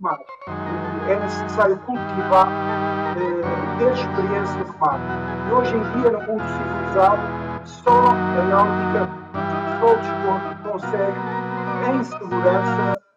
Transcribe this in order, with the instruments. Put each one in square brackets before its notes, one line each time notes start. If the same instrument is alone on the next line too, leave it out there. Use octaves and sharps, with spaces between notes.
[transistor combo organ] C#5
C5
C#5
F#2 D#3 G#3 C5
A#4
A4
G#4
G#4
G2 D#3 G3 G4
F#4
A4
A#4
A#4
B4
F#2 D3 G3 A#3 C#5
E2 B2 F#3
F#4
G#4
G4
F#4
F4
D#4
E4
F#4
E2 B2 G#3 F4
F#2 D#3 F#3 A#3
G2 E3 G3 D4
D#4
E4
F4
F#4
E4
D#4
E4
B2 F#3 A#3 F4
A4
A#4
C5
D5
C#5
D5
D#5
A#2 F#3 A#3
A5
F5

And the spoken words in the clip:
mar. Eh, é necessário cultivar, eh, ter experiência no mar. E hoje em dia, no mundo civilizado, só a náutica, só o desporto consegue, em segurança,